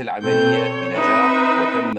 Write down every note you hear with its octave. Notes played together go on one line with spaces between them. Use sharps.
B2 C4 A4 G6
C#5
C4 D#4 B4 E5